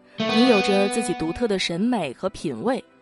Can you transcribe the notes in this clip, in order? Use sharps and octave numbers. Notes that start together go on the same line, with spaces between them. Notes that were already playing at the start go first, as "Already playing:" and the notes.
A3
B3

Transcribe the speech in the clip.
你有着自己独特的审美和品味，